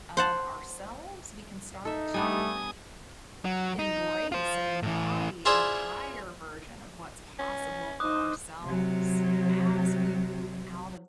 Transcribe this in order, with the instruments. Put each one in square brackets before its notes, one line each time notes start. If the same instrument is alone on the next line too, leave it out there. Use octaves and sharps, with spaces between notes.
[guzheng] C5 F#5 A5
[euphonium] D#4 [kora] A4 E5
[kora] G3 B3 D4 [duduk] A3 [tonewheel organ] G#5 D#6
[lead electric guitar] F#3
D#4
F4 C5
A2 E3
[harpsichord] E4 F4 G#4 C5 D5 E5
[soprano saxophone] C#4
[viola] D#4 C5 [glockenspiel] D6 D#6 F#6
[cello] C3 F#3